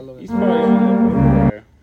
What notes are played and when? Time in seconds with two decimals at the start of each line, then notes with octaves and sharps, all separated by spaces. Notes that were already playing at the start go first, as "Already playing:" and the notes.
0.32 G3 A#3
1.12 C#2 C#3 G3 A#3